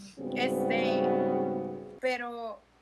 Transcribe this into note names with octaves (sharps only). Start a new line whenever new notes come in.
G#2 C#3 G3 B3 C4 F#4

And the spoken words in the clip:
Este, pero